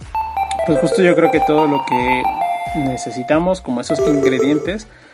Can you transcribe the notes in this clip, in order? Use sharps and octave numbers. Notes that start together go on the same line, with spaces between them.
A5
G5
E5
C5
A#4
C5
G5
G5
A#5
A#5
A5
A5
G5
F5
E5
G4
A4
G4
A4